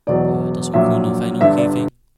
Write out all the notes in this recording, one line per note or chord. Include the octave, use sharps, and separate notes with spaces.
E1 E2 B2 F#3 D5
A#1 A#2 F#3 E5
G1 G2 D3 E5
D5